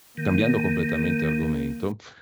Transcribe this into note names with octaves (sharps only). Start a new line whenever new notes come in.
D#3 A#3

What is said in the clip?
cambiando completamente argomento,